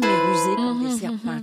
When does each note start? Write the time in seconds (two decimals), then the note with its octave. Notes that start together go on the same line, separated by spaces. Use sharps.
0.02 E4 B4 C5 A5